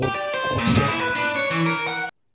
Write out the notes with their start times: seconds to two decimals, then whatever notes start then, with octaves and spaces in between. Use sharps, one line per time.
0.03 G4
0.15 D5
0.34 C5
0.58 A#2
0.75 G#2
0.88 E4
1.01 B4
1.15 D4
1.36 C#5
1.51 E3
1.66 A#4
1.87 F#5